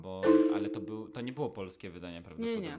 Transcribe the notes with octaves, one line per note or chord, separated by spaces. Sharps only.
D#4 E4 A4 C5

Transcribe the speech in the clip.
bo, ale to, był, to nie było polskie wydanie Nie, prawdopodobnie.